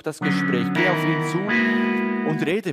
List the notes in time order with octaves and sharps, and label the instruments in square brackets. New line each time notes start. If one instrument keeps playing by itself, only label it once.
[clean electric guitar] D3 F#3 B3 C#4
D#3 E3 B3 D#4 E4 A#4
G#3 A#3 B3 E4 F#4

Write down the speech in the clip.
das Gespräch. Geh auf ihn zu und rede